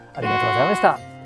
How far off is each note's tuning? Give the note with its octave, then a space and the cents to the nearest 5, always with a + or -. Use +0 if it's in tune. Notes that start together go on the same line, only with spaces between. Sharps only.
F#4 +0 C6 +0